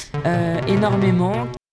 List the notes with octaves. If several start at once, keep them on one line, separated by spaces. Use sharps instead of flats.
D3
A#2
B2
C3
B2
C3
B2
C3
B2
B2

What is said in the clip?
énormément.